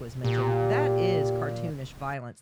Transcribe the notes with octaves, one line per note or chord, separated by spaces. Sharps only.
A#2 G4